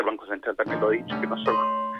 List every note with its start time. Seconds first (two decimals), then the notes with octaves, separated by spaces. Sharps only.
0.66 A1 A#2 F3 D4 D#4
1.10 D3 G3 A3 C#4
1.46 C#5 D#5 B5 C6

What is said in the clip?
El Banco Central también lo ha dicho, que no es solo